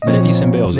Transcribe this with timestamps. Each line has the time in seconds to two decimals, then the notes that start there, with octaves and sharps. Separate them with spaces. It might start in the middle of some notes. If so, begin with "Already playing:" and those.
0.02 D#5
0.07 A#2 F3 C4 C#5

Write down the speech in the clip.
Není v té symbioze.